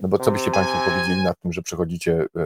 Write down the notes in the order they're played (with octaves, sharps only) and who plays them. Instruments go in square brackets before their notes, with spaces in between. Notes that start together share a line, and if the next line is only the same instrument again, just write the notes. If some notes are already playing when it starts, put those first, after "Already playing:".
[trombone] C3
[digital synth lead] G#5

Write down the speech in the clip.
No bo co byście Państwo powiedzieli na tym, że przechodzicie